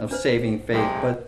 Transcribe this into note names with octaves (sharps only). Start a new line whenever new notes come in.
D4 B4 C5
B1 G2 C3 G#3 G5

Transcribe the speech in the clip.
of saving faith, but